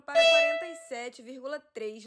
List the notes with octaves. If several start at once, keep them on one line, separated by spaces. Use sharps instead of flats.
E5